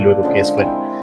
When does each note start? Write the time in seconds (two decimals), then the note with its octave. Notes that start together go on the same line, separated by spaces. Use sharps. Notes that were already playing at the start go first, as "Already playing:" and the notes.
Already playing: A#2 A3 D4
0.23 D3 F3 G#3 C#4
0.57 G#3 C4 E4 G4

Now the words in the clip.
luego quedes fuera.